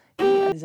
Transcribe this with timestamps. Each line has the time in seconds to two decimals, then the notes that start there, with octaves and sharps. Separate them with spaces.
0.19 G4